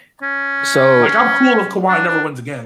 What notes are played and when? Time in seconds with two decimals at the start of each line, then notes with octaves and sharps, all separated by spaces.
0.22 C#4
1.89 D4
2.08 D4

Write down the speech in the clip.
So Like I'm cool if Kawhi never wins again.